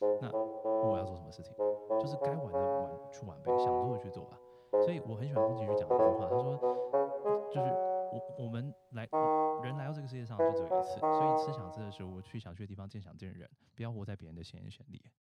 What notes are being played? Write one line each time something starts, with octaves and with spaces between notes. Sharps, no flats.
G#2
A2
A2
G#2
A2
C#3
C#3
B2
G#2
A2
G#2
B2
A2
B2
B2
C#3
G#3
F#3
D#3
E3
F#3
D#3